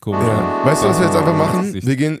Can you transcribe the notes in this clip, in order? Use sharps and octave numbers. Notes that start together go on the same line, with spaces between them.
E3 G#3 A3 B3 D4 F#4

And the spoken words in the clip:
komisch Ja. an. Weißt du, was wir jetzt einfach machen? Wir gehen,